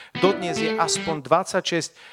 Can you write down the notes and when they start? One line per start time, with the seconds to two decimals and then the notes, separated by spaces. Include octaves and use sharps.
0.16 B3
0.25 D4
0.32 E4
0.41 F4
0.48 G4
0.56 A3 A4
0.83 G4
0.96 G3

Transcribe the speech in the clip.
Dodnes je aspoň 26